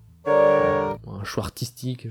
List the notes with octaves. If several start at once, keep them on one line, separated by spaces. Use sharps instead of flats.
D3 G3 A#4 C#5 D5